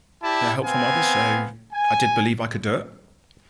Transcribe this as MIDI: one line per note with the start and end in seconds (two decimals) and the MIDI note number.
0.22 0.52 64
0.22 0.52 67
0.22 0.52 74
0.22 0.52 81
0.64 1.47 59
0.64 1.47 60
0.64 1.47 77
0.64 1.47 80
1.73 2.27 80